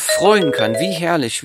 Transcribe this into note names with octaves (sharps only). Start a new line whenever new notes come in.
D#5
G#4
B4
C#5
E5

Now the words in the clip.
freuen kann, wie herrlich,